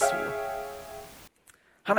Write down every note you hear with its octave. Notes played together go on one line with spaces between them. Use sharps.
G#4 C#5 E5 F5 G5 F6